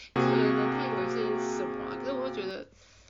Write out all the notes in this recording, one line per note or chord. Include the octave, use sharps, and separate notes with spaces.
C3 A#3 F#4 G#4